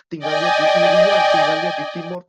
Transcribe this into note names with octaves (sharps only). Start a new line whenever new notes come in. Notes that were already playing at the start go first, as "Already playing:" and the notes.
D5 D#5 G5 G#5